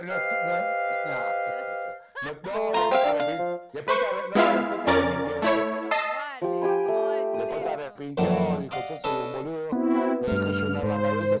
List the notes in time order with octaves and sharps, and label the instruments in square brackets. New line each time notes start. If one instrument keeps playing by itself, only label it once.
[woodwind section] G4 B4 C5 D#5 F5
[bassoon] A3
[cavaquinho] F4 A#5
[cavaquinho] G4 E5 F5 [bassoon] C5
[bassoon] D4
[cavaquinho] F5
[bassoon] F3
[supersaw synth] B4 C5 C#6
G#3 B3 E4 F4 E5 F5
F2 C#4 A#4 D5 A6
A3 E4 C#5
D#5 A5 E6 C7
[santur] F3 G4
G4 G5 G#5 B5
A3
D#6
F5 F#5
[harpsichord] A#1 F#2 D3 D#3 F#4
D5 D#5 F5 F#5
C#4 D4 A4 B4 D#5
[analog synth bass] B3 [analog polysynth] C4 E4 F#4
[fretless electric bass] G2 A3 [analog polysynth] F6
[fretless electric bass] G#2 [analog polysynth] C5